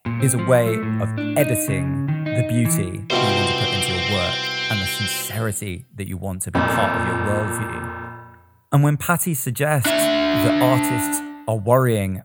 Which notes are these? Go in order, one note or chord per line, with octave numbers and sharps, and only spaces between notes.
A#2
C4
F3
A3
A2
D4
D#4
C#3
D#3
D#4
E3
C2 B2 F3 C4 C5
F2 A#2
D4 E5